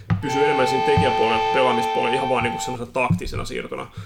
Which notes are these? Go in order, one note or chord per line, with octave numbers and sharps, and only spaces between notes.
A4 G5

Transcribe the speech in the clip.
pysyä enemmän siinä tekijäpuolella kuin pelaamispuolella ihan vaan niin kuin semmoisena taktisena siirtona.